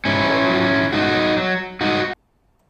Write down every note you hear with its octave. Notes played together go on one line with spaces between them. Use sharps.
G#2 C#4 E4
F#3
G#2 D#4 F#4
F#3
G#2 D#4 F#4